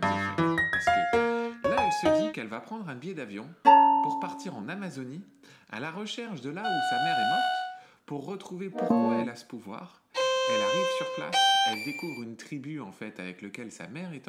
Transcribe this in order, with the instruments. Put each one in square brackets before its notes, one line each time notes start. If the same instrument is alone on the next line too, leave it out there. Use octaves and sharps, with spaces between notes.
[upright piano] G2
E3
A#6
G#6
F5
A#3
C#5
G#5
D#4
[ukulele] C#4 C#5 A5 A#5
[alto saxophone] F#5
[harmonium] A#3 B3 D#4
[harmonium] A#2 C#5 A5 [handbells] A#3
[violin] C5
G5
D7